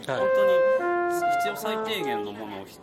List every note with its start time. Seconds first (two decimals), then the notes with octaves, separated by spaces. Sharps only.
0.17 C5
0.79 F4
1.21 F5
1.63 A3
1.99 G#4